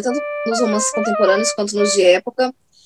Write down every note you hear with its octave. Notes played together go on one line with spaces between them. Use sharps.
D5
F5
D#5
D5
C5
D5
F5
D#5
C5
D5
D5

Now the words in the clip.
Tanto nos romances contemporâneos quanto nos de época.